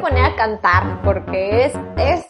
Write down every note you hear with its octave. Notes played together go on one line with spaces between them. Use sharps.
E2
F#2
G2
F#2
F2
F2
F#2
F#2
E2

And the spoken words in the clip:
poner a cantar porque es, es